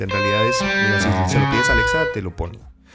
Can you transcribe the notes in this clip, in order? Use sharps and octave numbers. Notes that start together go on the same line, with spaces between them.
C5
G3
F#2
C#3
B4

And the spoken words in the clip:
En realidad es, mira, si se lo pides a Alexa, te lo pone.